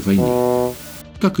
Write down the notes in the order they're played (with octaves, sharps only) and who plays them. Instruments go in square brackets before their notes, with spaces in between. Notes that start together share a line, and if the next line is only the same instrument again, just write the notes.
[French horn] B2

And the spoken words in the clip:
войны, как